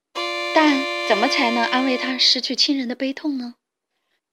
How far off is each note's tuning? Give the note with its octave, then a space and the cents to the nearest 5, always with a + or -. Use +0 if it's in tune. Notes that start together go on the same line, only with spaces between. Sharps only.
F4 -5 D5 +0